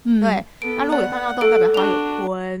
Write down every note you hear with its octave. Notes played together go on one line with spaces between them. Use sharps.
B3 A4 D7
D5 F#5
A4 D7
D4 F#4 F7 G7